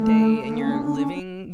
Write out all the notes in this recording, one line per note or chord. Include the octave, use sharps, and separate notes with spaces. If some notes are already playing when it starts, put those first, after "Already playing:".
Already playing: A3
A#3
C#4
D4
D4
C#4